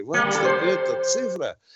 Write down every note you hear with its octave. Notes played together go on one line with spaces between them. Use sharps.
A#3
G3
A4
C5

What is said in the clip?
вам, что эта цифра